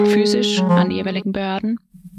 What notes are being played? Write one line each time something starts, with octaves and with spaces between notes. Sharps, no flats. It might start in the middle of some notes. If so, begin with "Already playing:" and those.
Already playing: G#3
F#3
F3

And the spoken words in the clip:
physisch an die jeweiligen Behörden.